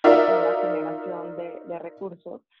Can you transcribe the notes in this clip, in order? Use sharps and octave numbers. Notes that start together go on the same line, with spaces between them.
D#4 F4 F#4 A#4 D5 E5